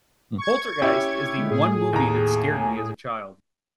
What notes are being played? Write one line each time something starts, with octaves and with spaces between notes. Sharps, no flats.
C#6 G#6
C#4 E4 G4
D3 G#3
A2 G#4
D#2 A#5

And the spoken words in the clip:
Hmm. Poltergeist is the one movie that scared me as a child.